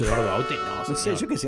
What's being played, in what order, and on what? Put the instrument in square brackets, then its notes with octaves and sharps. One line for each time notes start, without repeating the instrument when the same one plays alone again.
[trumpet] F#4 [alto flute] A4 [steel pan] C#5 D5 F5